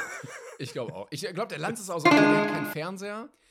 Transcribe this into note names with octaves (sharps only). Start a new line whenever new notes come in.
F4
D4
G#3